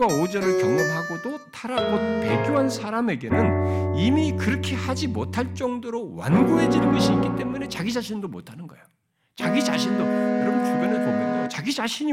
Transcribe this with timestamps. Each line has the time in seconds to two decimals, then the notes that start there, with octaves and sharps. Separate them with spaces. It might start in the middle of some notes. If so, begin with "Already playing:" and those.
0.09 D#5
0.41 F#3
0.78 D5
1.78 F2 G#3 A3 A#4 E5
2.28 A2 A#3 G#4 C5
3.30 F#2 F#3 C4 D4 E5 F#5
6.28 A#1 F#3 G3 A#3 B3 C#4
9.41 G#3 B3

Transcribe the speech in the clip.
5절을 경험하고도 타락 곧 배교한 사람에게는 이미 그렇게 하지 못할 정도로 완고해지는 것이 있기 때문에 자기 자신도 못하는 거예요. 자기 자신도 여러분 주변에 보면요, 자기 자신이